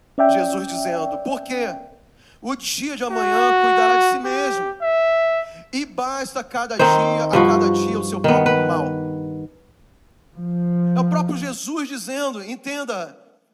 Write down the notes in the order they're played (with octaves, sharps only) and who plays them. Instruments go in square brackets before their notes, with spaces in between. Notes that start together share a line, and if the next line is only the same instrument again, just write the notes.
[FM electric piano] C#4 D5 E5 G5
[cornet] F#4
G4
E5
[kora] D#3 C4 D#4 C5
G2 F3 F#4
D#3 B3
B4
[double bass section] F3